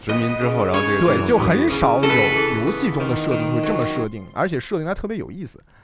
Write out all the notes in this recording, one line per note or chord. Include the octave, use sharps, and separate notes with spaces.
B3 D#5
C#3
C#3 C#5
E3
B3
C#3
C#3 A4
B4
A4
E3
B3
D#3
D#3
F#3